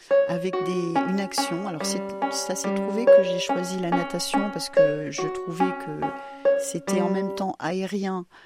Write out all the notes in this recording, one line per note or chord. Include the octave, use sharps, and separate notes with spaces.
C#5
F#4
C#4
C#4
G3
C#4
G3
C#5
C#4
C#4
C#4
C#5
F#4
C#4
C#4
C#5
G3